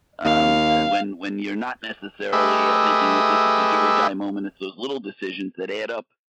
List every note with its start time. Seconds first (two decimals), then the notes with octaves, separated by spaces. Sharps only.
0.25 D#2 F5
2.33 A3 G4 G#4 B4 D#5 E5